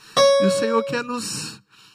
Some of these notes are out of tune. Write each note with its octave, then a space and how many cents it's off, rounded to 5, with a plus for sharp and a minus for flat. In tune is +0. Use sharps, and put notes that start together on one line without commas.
C#5 +0